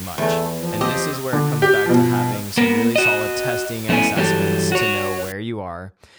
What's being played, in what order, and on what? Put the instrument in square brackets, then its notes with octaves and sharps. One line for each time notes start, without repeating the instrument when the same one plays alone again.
[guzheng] E2 [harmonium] A3
[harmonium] F3
[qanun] C4 G4 D#5
[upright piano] D3
G4
B2 F3
[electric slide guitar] A#3 B3 A#4
F#4 D#5
F2 A3 B3 C#4 E4 G#5
G2 E3 F#3 C4 G4 A4
F#4 C#5